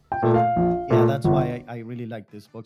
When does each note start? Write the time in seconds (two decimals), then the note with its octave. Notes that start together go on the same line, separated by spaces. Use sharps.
0.12 G5
0.23 A#2 A3
0.34 F5
0.56 A#1
0.90 A#2 A3
1.24 G1